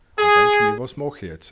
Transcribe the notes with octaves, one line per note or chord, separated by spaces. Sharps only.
G#4